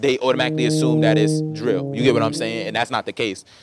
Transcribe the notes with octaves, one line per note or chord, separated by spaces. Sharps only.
D#3
C#3
D3
E3